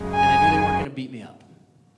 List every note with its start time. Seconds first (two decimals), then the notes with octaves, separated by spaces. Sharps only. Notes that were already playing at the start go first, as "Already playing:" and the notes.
Already playing: F#2 C#3 G#3
0.12 G#5